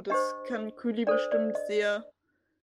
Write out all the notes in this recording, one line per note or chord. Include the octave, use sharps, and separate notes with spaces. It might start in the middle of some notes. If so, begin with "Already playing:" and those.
D4 G4 C5 D#5
D4 A4 C5 D5
D5
D#5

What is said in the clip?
Das kann Küli bestimmt sehr